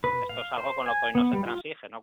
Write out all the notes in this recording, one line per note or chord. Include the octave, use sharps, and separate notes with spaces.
B4
F5
C5
G#5
B3
G3
F4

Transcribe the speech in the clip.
Esto es algo con lo que hoy no se transige, ¿no?